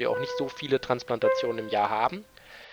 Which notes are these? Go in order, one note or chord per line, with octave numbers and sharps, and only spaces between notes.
B4
C5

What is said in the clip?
wir auch nicht so viele Transplantationen im Jahr haben.